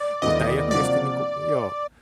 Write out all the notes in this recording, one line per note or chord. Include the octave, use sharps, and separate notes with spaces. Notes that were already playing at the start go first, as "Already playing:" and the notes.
Already playing: D5
D#2 D3 G3 B3 E4 D#5
C3 F3 A#3 D4 F#4 D5